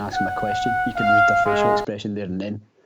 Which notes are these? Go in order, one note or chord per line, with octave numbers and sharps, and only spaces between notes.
F#5
F5
G#3